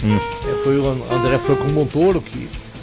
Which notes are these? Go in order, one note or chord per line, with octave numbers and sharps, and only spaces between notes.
A#4
G#4
F4
G4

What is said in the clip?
Hum. É, foi o André Franco Montoro, que,